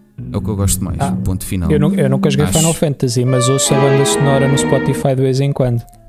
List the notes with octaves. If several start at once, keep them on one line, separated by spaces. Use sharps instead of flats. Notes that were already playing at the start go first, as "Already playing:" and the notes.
A#1 B2
F#2
A1 F#2
D2 G#2 C3
F#1 A2 F#3
G3
D5
A3 E4 G4 G#4
D#2 B3 A#4